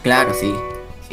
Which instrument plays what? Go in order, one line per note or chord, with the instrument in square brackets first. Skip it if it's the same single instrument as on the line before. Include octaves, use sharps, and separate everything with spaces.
[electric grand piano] F#4 B4 D5 C#6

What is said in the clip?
claro, sí.